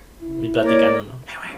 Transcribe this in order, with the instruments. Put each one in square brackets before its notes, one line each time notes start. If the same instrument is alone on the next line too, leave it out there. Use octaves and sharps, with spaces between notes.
[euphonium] E4
[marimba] A#3 [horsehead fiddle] A#4 D5 [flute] C#5